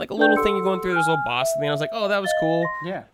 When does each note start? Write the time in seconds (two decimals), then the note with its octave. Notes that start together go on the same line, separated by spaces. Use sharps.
0.17 D4 B4 D5 G5 G6
0.36 G4 A4 F#5 C6 E6 C#7
0.92 G#5 F6
1.41 E5
2.23 D#5 F5 A6 G7
2.62 C6 A#6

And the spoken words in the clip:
like a little thing you're going through. There's a little boss, and then I was like, oh, that was cool. Yeah.